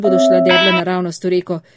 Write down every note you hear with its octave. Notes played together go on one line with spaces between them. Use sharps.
C4 C#5 E5
E4 A#5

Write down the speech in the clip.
bodo šla debla naravnost v reko